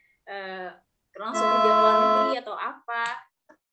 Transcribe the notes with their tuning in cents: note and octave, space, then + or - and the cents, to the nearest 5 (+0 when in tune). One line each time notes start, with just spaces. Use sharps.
A3 -35 F4 -35 E5 +0